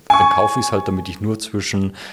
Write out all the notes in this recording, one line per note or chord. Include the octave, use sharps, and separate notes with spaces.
G#5 C#6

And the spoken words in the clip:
dann kaufe ich es halt, damit ich nur zwischen,